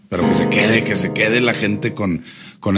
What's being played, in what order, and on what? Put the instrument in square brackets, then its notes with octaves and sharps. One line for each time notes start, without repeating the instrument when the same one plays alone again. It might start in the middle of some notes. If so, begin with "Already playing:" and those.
[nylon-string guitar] C3 D#3 G#3 A#3 B3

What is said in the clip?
Pero que se quede, que se quede la gente con, con